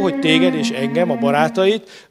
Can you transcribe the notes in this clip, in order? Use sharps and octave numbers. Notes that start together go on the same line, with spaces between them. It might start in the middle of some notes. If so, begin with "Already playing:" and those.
Already playing: C#4
C4
A#3